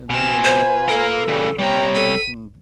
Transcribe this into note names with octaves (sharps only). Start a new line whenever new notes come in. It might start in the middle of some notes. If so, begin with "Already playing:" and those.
B2 C4 G#5 F6 E7
F4 B4 C5
A4 A#4 F5
C#3 E3 G3
C3 G3 C#5 G5 A#5
A4 B6 D#7